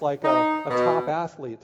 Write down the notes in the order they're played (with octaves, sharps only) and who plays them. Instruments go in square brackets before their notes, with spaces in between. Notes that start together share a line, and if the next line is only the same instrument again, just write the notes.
[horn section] D#4
B2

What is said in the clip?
like a, a top athlete.